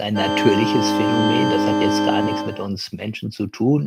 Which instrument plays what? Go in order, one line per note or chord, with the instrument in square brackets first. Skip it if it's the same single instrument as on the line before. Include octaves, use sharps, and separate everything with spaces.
[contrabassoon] G#2 [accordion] C4 D4 G6